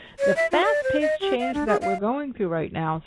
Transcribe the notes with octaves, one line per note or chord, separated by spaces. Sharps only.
C#5
E5
F4
D5
C5
D#5
G4
F5
D4
G#4
F5